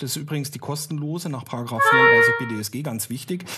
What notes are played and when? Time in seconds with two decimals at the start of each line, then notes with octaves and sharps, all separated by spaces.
1.79 C#5
1.85 A4
1.91 A#4